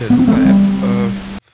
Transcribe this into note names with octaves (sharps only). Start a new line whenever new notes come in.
B3
C4
A3
C4
G3